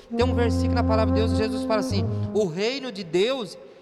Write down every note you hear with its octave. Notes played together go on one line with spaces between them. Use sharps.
A#3
F2 C4
G2 G#3
A#3
A#2 G#3
G#2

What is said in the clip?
tem um versículo na palavra de Deus, Jesus fala assim: o reino de Deus